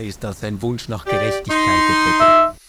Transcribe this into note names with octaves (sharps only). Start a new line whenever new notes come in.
G4 D5
D#4 C6
E5